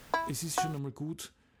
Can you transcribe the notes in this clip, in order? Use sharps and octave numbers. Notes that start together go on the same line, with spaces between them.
E4
F#4